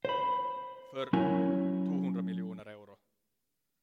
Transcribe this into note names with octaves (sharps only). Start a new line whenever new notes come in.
C5 B5
F#3 C#4 E4 A#4 G#5